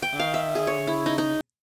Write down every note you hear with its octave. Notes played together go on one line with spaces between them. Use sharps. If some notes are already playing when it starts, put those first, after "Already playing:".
G5
F5
E5
G#4
C#5
E4
D#4
D#4